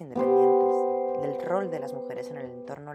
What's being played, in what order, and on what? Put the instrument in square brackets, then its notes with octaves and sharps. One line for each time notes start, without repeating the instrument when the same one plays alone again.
[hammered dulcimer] B3 G4 C5